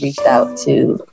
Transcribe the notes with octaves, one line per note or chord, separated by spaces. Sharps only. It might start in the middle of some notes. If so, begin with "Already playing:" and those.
D5
B3